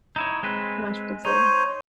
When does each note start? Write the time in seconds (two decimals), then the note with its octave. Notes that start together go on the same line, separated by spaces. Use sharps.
0.16 D#4 E4 C#5
0.43 G#3 C4 B4
1.25 D#4 C5 C#5